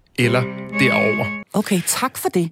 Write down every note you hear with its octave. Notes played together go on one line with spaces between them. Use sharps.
C3 G3
G#3 C#5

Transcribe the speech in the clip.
eller derover. Okay, tak for det.